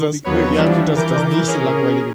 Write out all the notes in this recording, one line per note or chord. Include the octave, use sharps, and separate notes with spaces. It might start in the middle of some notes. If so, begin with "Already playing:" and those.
D#2 F#3 B3 B4 C#5
E3 F3 G3 D4
E3 A#4 D6 G6
C#4 G#4 A#4